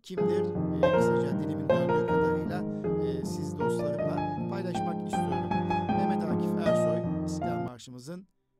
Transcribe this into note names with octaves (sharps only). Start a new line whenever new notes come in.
G2 F3 G#4
F2 C3 D#3
C5
A#2 F3 A#4
G2 D#3
A#2 F3 C5
A#4
F2 D#3 A#4
G#2 D#3
F2 D#3 G#4
G2 D3 F3
A#2 F3 A#4
D5
G2 D3 F3 D#5
G#5
A#2 F3
G#2 F3 G5
G2 F3 G5
G#5
G2 F3 G#5
G#5
G#2 F3 G5
G#2 F3
A#2 F3 D#5
F2 D#3
A#2 F3 F5